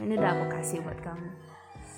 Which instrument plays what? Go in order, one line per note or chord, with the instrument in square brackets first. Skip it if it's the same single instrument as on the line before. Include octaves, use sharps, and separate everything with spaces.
[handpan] D#3 C4 F#4 B4 E5